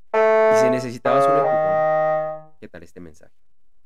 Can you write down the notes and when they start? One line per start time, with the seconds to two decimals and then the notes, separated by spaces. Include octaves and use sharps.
0.14 A3
1.05 C#3
1.44 D#3